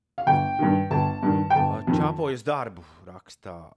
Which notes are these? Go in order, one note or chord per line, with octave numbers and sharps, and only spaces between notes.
F5
G1 G5
G2 D#3
G1 A5
G2 D#3
G5
G1 A5
F2 D#3